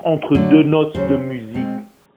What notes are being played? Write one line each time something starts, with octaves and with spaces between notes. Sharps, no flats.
D3 F#3 A3
D#2 C#3 F#3 C5
B2 G#3 C4